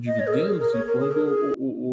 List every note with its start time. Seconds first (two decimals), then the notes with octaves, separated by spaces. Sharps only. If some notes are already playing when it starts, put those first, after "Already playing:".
0.07 D#5
0.19 C#5
0.27 G#4
0.33 A#4
0.47 G#4
0.60 A#4
0.73 C#5
0.87 A#4
1.00 G#4
1.12 A#4
1.26 G#4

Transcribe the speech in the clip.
dividendos, enquanto o,